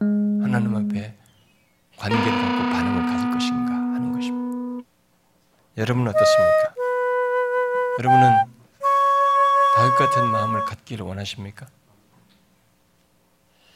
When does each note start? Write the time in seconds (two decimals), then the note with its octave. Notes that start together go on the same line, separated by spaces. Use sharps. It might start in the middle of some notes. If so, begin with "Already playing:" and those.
0.01 G#3
2.11 B3 A#4
6.14 D#5
6.77 B4
8.06 G5
8.80 C#5 C#6